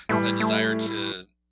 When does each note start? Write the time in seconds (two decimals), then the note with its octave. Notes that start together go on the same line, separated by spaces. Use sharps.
0.09 A2 E3 G3 A3
0.40 A3